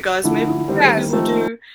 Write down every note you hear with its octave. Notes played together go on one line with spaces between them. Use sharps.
D3 F3 A3 D4 E4
E4
D#3 G3 C4
F3 A3 C4 D#4